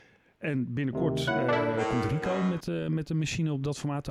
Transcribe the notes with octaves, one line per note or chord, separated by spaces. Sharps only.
D2 C3 D#3
A#3 E4 C#5 F#5
G1 D4 E4 A4
A2 A#4
F#2 B2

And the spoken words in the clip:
En binnenkort uh, komt Rico met, met een machine op dat formaat.